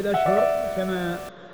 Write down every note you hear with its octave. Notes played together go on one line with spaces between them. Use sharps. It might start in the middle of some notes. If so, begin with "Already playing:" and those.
E5 F#5
D5 E5
D5 E5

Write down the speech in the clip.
الأشهر كما